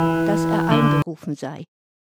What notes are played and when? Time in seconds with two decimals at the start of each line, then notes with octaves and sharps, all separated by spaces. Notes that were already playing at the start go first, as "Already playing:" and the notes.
Already playing: E3
0.71 D3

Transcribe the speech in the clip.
dass er einberufen sei.